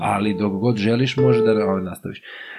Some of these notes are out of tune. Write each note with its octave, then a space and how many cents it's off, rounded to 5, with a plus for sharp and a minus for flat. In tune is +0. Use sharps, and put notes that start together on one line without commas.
A4 +20
A4 -10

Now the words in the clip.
Ali dok god želiš može da ovo, nastaviš.